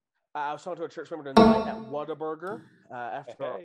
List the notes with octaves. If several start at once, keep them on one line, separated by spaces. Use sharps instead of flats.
A3